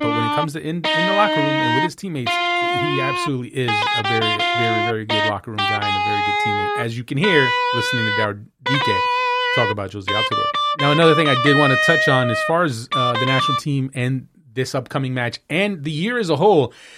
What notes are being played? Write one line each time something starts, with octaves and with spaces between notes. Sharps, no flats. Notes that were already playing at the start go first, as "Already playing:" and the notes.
Already playing: D4
D#4
F4
G#4
B4
G#4
G4
F4
F4
D#4
G4
G#4
B4
B4
C5
B4
C5
D5
D5
C5
D5
D#5
D5
D#5
D5
C5
C5
D5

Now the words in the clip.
But when it comes to in in the locker room and with his teammates, he absolutely is a very very very good locker room guy and a very good teammate. As you can hear listening to Daryl Dike talk about Jozy Altidore. Now, another thing I did want to touch on as far as uh, the national team and this upcoming match and the year as a whole